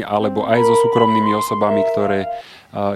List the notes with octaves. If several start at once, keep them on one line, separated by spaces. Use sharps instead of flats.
C4
A#4 B5
B5
C6
A#4 E5
F5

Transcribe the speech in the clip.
alebo aj so súkromnými osobami, ktoré uh,